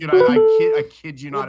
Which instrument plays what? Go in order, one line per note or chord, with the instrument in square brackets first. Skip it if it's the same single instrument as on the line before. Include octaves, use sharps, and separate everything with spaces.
[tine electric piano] F#4
B4
B3
A4